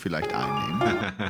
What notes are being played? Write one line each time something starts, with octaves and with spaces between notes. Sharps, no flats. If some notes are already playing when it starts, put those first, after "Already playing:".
G#4
D6
F7
F4